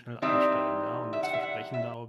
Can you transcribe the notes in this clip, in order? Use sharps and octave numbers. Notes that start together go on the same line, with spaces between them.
E3 G3 C4 D#4 E5
E5
F#5
E5
F#5
E5